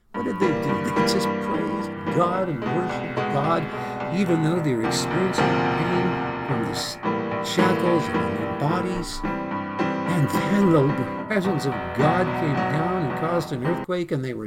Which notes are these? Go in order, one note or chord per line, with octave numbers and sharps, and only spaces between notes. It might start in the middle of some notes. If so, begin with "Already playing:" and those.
G2
E3 G3 A#3
G2
E3 G3 A#3
G2
E3 G3 A#3
G2
E3 G3 A#3
C2
B2 G#3
C2
B2 G#3
C2
B2 G#3
C2
B2 G#3
E1
D2 C3 F3 A#3
E1
D2 C3 F3 A#3
E1
D2 C3 F3 A#3
E1
D2 C3 F3 A#3
A#1
A2 E3 G3 A#3
A#1
A2 E3 G3 A#3
A#1
A2 E3 G3 A#3
A#1
A2 E3 G3 A#3
G2
E3 G3 C4
G2
E3 G3 C4
G2
E3 G3 C4
G2
E3 G3 C4
E1
E2 B2 F#3
E1
E2 B2 F#3
E1
E2 B2 F#3
E1
E2 B2 F#3
F2
C3 E3 G#3 C4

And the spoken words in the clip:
What did they do? They just praised God and worshiped God, even though they were experiencing pain from the shackles on their bodies. And then the presence of God came down and caused an earthquake, and they were